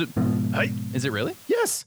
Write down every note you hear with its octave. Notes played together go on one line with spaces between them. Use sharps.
G#2 B2 F3